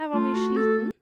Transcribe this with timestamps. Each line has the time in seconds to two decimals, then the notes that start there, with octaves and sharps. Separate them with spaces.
0.13 A3 F4
0.35 F#4
0.56 A4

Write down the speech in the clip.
Jeg var mye sliten.